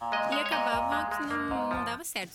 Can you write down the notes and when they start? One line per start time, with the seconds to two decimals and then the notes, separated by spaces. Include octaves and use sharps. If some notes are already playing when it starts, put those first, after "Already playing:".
Already playing: A#2
0.12 G#3 D#5
0.32 G#3 C#5
0.46 C#5
0.51 A#2 D#5
0.72 A#2
0.92 G#3
1.11 G#3
1.31 A#3
1.51 G#2
1.71 F3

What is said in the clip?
e acabava que não, não dava certo.